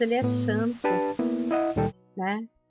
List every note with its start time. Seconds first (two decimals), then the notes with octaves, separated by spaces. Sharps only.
0.22 A2 B3
0.84 D4 G4 B4 A5
1.19 A#3 B3 E4
1.51 E4 D#5 F#5
1.76 C#2 A#2 D#3 G3 A4 G5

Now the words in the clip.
ele é santo, né?